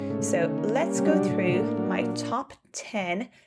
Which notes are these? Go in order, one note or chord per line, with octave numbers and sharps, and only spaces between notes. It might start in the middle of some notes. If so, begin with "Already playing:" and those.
Already playing: G#2 C#4
A3
D#3
A#3
G3
F#3 D4
A2
A#3
F#3
A#2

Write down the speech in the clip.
So let's go through my top 10